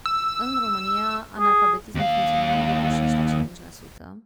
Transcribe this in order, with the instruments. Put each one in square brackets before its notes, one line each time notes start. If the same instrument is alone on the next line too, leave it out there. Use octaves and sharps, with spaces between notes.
[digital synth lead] E6
[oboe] G#4
[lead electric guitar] D#2 F5